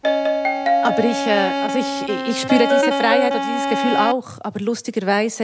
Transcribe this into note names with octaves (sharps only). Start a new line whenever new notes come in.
C#4 D#5
D#5
G5
F5
D#5
C#4
C4
C#4 D#5
C#5
D#4
C#4
C#5
C#4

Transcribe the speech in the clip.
Aber ich, äh, also ich, ich spüre diese Freiheit oder dieses Gefühl auch, aber lustigerweise